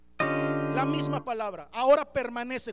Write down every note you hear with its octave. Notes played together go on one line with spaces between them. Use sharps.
D3 C#4 F4 G4 D#5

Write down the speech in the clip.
La misma palabra, ahora permanece.